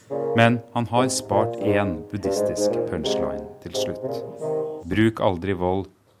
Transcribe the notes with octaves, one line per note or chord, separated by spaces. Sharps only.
A#2 C#3
G#2 C3
A#2
G2
G#2
G2
G#2
G#2
A#2
G#2 C3
G#2 C3
C3
A#2 C#3
C3 D#3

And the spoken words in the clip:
Men han har spart én buddhistisk punchline til slutt. Bruk aldri vold,